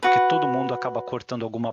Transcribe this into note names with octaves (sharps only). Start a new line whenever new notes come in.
F#4 B4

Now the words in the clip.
porque todo mundo acaba cortando alguma